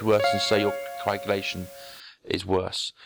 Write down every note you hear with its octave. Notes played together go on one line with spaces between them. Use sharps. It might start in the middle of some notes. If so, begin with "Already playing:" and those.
C#5 F5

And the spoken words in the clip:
worsens, so your coagulation is worse.